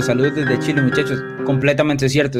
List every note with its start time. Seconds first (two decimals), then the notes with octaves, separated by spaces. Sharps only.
0.01 C3 D#3 G3 F6 G#6
0.23 G6 A#6
0.43 G#6
0.46 C3 D#3 G3 G6 A#6
0.77 G6 A#6
0.92 C3 G3 F6 G#6
1.38 C3 G3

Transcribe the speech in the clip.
Saludos desde Chile, muchachos. Completamente cierto.